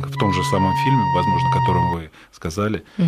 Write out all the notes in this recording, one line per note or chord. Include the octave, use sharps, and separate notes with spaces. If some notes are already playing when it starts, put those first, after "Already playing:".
Already playing: C#3
B5
A#5
C3
B2